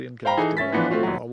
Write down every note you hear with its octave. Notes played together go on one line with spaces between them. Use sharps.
C5 F5 G5 A#5 B5
E3 D#4 G#4 A4
C#4 E5 A6 B6
E3 F3 B3 D4 F4
A3 C4 F4 F#4
D#2 F#3